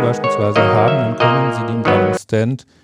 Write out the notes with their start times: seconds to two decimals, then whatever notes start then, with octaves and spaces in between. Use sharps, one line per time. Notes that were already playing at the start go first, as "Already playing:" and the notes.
Already playing: D#3 G#3 B3
0.24 C#5
0.56 D#3 F#3 A#3 D#5
0.88 E5
1.20 A#2 A#3 D#5
1.85 D#3 F#3 B3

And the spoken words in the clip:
beispielsweise haben, dann können Sie die mit einem Stent